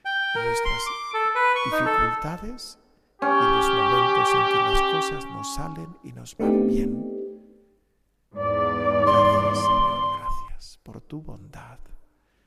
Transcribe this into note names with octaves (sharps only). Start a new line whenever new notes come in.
G5
A#4
C6
D6
A4
B4
C#6
D#4
A4
C#4 G4
A3 B3 C4 D4 D#4 G4
E2 G#2 D5
C6